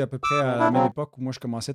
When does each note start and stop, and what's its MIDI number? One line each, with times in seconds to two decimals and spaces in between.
0.24 0.40 86
0.24 0.40 88
0.43 0.55 48
0.59 0.68 62
0.59 0.68 64
0.74 0.86 49
0.74 0.86 54
0.74 0.86 60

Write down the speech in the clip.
à peu près à la même époque où moi je commençais.